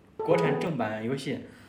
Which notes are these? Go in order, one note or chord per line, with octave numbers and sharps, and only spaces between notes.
A4
E3 G#4 B4
B3